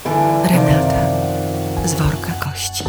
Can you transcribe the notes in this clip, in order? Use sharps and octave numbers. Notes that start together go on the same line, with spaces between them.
G2 D3 E3
C3 D#3 F3 D5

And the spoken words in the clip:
Renata z worka kości.